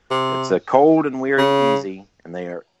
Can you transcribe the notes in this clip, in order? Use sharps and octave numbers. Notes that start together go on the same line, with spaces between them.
C3
C#3